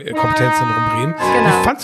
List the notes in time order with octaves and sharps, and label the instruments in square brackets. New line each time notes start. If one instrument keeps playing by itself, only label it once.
[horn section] D#4
F#2 B2 C5 G#5 A5 B5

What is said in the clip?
äh, Kompetenzzentrum Bremen. Genau. Wie fandst